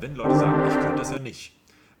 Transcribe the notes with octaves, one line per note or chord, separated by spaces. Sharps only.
D3 D#3 C4 D4 G4